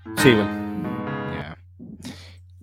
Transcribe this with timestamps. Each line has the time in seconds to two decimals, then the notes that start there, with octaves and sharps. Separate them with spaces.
0.06 A2
0.17 G#2 G#3 D#4 A4
0.84 B2
1.07 C#3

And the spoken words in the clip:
Sí, güey. Yeah.